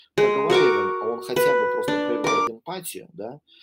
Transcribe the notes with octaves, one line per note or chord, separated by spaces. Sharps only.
G#3
F#4 A#4 C#6 D6
B4
D4
A#4 D6